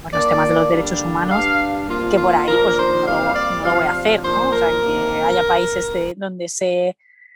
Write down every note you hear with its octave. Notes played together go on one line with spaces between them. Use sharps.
A#2 A#3 D4 D5
D3 G3 A#3 D4
G2 G3 D4 F5
C3 A#3 D4 F4
F4
A#2 F3 D4 A#4
C5
A#2 G3 C4 F5
D5
C3 F3 D4 F5
A#2 F3 D4 C5
A#4
C3 A#3 D4